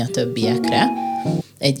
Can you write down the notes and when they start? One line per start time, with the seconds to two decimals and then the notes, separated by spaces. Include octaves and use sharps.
0.07 G4
0.42 A#3 F#4 A#4
0.63 E4 G#5
0.96 G5
1.25 D#3 F3 C#4